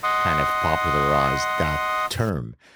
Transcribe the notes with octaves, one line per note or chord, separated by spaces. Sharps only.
D#5 F#5 C6 D#6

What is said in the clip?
kind of popularized that term,